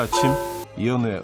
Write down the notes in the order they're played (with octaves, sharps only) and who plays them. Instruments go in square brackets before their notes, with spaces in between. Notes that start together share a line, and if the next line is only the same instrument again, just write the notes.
[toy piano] F4 A#4 C#5 A5 B5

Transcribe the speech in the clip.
아침 이연우의